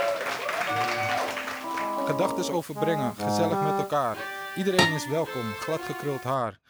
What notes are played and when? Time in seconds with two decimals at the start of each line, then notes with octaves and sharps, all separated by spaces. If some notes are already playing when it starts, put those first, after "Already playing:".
0.03 E5
0.26 F5
0.67 D5
1.08 C4
1.64 E4
1.79 G#3
1.97 C#4
2.18 A#3
2.75 G#3
3.18 G#2
3.51 G3
4.14 G4 D5
4.79 D4 A#5
5.24 A4 C5
5.75 F4 F#4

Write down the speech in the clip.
Gedachtes overbrengen, gezellig met elkaar. Iedereen is welkom, glad gekruld haar.